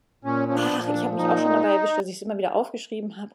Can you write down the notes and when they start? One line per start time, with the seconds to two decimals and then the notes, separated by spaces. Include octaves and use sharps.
0.24 A#2 C#4
0.48 F3 C#4
0.55 D4
0.71 A#2
0.87 D4
0.95 F3
1.18 A#2 D#4